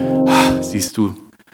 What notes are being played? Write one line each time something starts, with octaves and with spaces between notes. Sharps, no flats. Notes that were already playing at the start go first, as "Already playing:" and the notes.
Already playing: F2 C3 D#3 C4